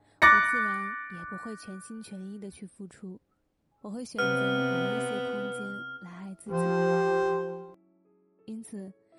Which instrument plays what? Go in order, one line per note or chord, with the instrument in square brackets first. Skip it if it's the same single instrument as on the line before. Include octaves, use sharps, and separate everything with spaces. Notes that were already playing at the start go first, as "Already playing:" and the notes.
[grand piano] D6 F#6 A6 A#6 C#7
[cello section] C3 [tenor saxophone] B3 [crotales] F6
[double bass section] F3 [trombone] G4 [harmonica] C5